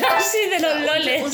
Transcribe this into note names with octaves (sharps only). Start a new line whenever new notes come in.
G5
E5
A5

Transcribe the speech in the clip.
Así de los Un loles.